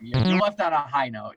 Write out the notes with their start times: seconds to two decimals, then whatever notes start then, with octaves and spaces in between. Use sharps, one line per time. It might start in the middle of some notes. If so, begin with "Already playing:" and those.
0.14 C3
0.19 A2
0.25 F#3